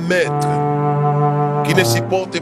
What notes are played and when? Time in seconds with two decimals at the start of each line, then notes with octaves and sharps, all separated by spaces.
0.17 D3
1.77 A#2